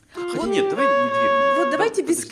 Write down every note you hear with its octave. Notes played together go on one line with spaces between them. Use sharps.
F4
G4
C#5
C#5